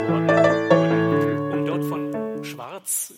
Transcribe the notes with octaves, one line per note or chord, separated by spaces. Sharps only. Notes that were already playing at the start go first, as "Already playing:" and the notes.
Already playing: A2 E5
E3
A2 D5
E5
D5
A2
E3 C#5
A2
D3
D3
D3
D3
D3
A3
D3